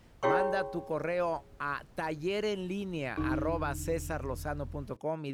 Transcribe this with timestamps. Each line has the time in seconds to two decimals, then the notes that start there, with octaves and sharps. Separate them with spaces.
0.23 E4 F#4 G#4 C#5 G5 C#6
3.17 E1 D3 D#4